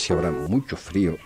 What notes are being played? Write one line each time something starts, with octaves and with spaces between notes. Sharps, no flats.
F#4 A4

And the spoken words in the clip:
si habrá mucho frío.